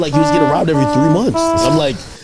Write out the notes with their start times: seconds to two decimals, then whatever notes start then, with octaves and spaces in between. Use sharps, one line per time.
0.13 D4
0.74 D4
1.34 E4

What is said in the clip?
Like he was getting robbed every three months. And I'm like,